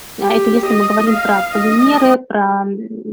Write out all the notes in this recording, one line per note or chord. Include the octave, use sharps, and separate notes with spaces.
G4
D#5
F5
D#5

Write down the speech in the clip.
а, это если мы говорим про полимеры, про